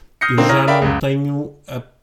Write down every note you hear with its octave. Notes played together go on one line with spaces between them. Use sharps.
D#6 F6 G6 A#6 C7 C#7
D3 A#3 C4 D#4
E4 C#5 A#5 D#6 F6 A#6
A#4 D5 E5 F5 G5 B5
C#2 F#2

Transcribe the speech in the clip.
eu já não tenho a-